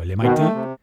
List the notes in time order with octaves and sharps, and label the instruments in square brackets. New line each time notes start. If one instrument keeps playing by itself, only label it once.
[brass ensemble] B2 [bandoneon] D#3
[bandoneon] A3
C3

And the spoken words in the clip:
el MIT,